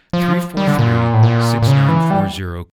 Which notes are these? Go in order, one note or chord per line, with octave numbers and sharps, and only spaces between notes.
F3
G3
D3
A#2
A2
A#2
A#2
C#3
E3
G3